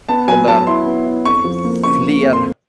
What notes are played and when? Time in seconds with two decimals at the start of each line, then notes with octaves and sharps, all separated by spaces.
0.09 B3 A5
0.28 F#3 G#5
0.47 F#3 A5
0.67 E4 C6
0.86 B3
1.06 E4
1.25 F2 C#6
1.44 F3
1.64 A#3
1.83 C#3 C#6
2.03 A#3
2.23 F2
2.33 C6